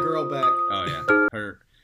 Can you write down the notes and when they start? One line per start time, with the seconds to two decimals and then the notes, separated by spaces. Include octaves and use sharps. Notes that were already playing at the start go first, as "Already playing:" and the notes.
Already playing: F4 C5 D#6
0.43 D#6
1.08 D#4 G#4 C5 F6